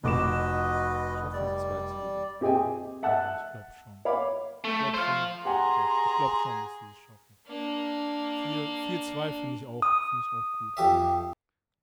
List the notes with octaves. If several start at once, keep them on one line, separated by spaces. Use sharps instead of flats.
F1 F#4 B4 D#5 D6 E7
G3 D5
C4 G4 G#4 D#5 G5 G#5
E5 F#5 A5 E6 F#6
C#5 F5 B5 D6
A3
C5 F5
G4 G#4 F#5 G#5 A#5 C6
A#3 D4
D#6
F2 G4 E5